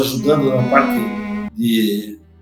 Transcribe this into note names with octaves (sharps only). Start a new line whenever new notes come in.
G#3
B3
G#3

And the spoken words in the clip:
ajudando na parte de,